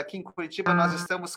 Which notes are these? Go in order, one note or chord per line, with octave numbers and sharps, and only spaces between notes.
F3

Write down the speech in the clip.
Aqui em Curitiba nós estamos